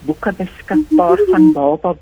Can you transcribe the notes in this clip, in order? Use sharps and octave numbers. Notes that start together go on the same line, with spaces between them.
D#4
D#4
F#4
G#4
F#4
D#4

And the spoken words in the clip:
boeke beskikbaar van baba